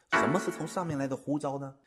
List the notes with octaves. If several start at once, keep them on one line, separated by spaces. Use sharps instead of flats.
A3 A#3 C#4 E4 F#4 F#5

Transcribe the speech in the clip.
什么是从上面来的呼召呢？